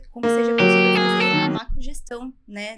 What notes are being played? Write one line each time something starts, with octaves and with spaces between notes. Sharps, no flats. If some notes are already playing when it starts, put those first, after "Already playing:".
A#3
F#3 G4
A#3 G#4
A4
D#3